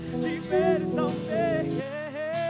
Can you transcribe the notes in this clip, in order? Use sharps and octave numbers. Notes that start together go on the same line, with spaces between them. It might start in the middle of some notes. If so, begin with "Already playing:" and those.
Already playing: E2 E3
B3
E2 B2 F#3 F#4
B3
E2 C#3 F#3 A3